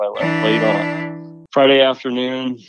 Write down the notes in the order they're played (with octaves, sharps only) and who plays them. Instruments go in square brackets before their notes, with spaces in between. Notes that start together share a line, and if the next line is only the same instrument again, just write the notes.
[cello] E3 D4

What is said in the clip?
I left late on a Friday afternoon.